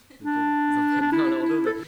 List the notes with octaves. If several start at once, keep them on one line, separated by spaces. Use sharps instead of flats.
D4
D4
E4
E4
A4